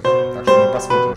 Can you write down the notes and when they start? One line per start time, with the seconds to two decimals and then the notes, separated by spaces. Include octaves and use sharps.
0.04 B2 C5
0.47 G3 C5
0.90 B2 B4